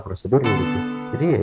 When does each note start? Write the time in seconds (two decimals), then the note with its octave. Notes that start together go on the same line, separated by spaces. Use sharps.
0.44 D3 B3 A4